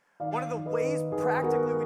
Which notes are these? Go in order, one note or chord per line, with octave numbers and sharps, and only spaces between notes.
D#3 D5 F5
D#3
B4 D#5
D#3
D#3 G#4 B4
B4
B3 F#4 A#4